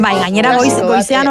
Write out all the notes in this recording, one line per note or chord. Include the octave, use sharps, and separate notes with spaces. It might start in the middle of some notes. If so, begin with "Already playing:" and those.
C3 G#3 A#3 F#5 C6 C#6
E3
A2 F3 G#3 A#3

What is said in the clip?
Bai, gainera goiz, bat, goizean eh.